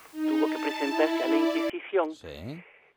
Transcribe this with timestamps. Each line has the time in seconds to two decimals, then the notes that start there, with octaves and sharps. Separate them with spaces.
0.11 D#4
0.44 A5
0.83 E4
1.27 D5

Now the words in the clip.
tuvo que presentarse a la Inquisición Sí.